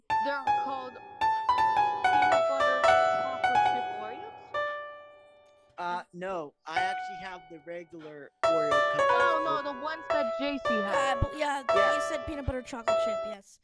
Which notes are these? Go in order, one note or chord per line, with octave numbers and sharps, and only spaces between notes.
A5
G#5
A5
B5
A5
G#5
F#5
G#5
F#5
E5
D5
E5
F#5
F#5
G#5
F#5
D5
F#5
E5
D5
C#5
B4
C#5
E5
D5
C#5
E5
D5
E5